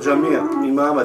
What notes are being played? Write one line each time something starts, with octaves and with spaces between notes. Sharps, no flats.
F#4
E4
F#4
E4
D4
E4
C#4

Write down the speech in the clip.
Džamija imama